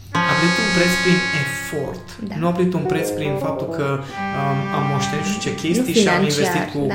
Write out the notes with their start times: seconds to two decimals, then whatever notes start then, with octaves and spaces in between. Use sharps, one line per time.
0.15 F3 C#4
2.86 F#4
2.98 G#2
3.25 G3
3.41 C#4
3.56 C3
3.68 E3
4.10 G3 G4